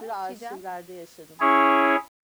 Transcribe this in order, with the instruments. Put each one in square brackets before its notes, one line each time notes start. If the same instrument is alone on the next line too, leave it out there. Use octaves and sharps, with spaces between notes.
[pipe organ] C#4 E4 G#4 C#5